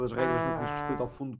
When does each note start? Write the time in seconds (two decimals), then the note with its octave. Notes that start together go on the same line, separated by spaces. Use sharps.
0.18 E3
0.58 D3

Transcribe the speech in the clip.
das regras no que diz respeito ao fundo